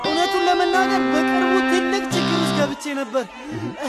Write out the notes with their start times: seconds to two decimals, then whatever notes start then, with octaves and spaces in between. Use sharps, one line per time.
0.05 G4
0.74 C4
2.12 C3 G3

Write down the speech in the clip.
እውነቱን ለመናገር በቅርቡ ትልቅ ችግር ውስጥ ገብቼ ነበር።